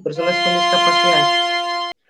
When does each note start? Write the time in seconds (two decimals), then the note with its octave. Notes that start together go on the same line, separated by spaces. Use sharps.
0.19 F4 C6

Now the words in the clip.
personas con discapacidad.